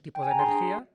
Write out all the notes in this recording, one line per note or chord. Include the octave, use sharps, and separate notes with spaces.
G5
G#5
A#5
D4 G#4 C6